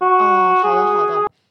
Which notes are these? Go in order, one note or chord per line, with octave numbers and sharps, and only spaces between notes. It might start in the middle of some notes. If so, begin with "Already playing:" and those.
F#4
G#4